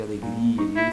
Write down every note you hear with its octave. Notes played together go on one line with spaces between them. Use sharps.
A#2
D#4 C#6
E4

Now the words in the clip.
alegria, e ele